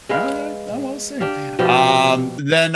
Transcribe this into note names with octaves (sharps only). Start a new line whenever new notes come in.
G#3 B4 F5
D4 G4 F5
B2 F3 G4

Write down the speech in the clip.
All right, no, we'll see. Um, then